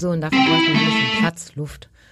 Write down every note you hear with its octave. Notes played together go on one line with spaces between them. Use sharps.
C4 G5
E4
A3